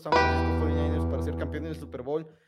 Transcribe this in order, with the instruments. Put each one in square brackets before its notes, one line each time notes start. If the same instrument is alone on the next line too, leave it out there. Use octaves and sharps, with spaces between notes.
[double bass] E2 [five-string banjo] G4 B4